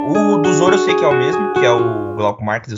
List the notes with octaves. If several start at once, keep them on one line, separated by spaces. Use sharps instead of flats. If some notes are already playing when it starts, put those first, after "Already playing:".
Already playing: D4
G#4
F#4
F#4
G#4
F#4
G#4
F#4
F4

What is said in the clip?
O do Zoro eu sei que é o mesmo, que é o Glauco Marques, eu